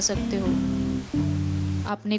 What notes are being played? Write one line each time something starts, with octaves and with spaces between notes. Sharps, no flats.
C2 G#3 A#3
E1 C2 C4
F#2 D3 D4